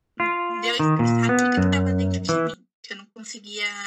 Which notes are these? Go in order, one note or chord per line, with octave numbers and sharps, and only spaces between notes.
F4
D#3
A#2
B3
F#2
E3